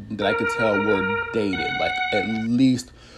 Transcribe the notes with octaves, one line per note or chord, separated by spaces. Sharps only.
A#4
F#5